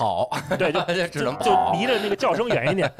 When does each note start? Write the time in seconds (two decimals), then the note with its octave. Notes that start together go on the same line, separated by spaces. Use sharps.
1.30 G2
1.40 B2
1.50 C3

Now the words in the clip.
跑，对，就 只能就跑，离着那个叫声远一点。